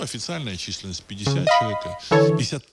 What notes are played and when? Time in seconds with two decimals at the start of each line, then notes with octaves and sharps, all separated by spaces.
1.26 C#3
1.47 D#5 F5 B5
2.11 D3 E3 A4 C#5